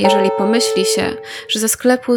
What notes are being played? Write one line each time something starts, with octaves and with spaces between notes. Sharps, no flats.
A4 C#5 G5 A#5